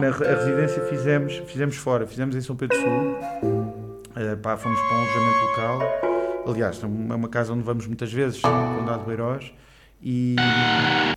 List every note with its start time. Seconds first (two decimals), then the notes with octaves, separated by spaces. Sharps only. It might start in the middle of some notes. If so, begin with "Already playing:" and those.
0.24 F3 A4
2.70 C#4 B4 A#6 D#7
3.22 F5
3.43 A2 G4
4.64 C#5 C6 C#6
5.80 A4 C5 C#5 D#5 E5 B5
6.03 F4 F#4 B4 C#5 G#5 C6
8.44 B2 E3 F#4 A4 D5
10.38 D#2 F#5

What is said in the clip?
Na, a residência fizemos, fizemos fora, fizemos em São Pedro Sul. Uh, pá, fomos para um alojamento local. Aliás, é uma casa onde vamos muitas vezes, o Condado de Beirós, e